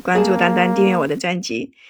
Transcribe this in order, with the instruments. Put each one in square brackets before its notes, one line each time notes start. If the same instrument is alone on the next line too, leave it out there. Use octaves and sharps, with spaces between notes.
[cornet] A#3 [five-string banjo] G#4 G#5 A5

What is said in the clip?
关注丹丹，订阅我的专辑，